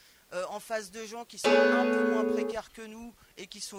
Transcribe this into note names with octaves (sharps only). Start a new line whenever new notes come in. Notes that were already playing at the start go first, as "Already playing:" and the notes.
A3 B3 G#4 C#5